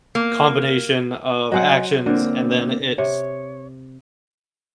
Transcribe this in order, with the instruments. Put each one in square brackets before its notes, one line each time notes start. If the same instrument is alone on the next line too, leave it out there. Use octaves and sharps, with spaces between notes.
[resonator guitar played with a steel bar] A#3
[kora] F#3 C5 F#5 [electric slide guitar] D#5 G#5
[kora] D3 [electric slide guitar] A#3 C4
[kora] C3 [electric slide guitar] C#5